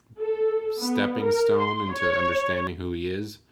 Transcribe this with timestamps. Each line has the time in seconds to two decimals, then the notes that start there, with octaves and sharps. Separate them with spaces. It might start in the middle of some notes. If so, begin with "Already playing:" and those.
0.19 A4
0.79 B3
1.20 A#4
1.58 C6
1.91 C#5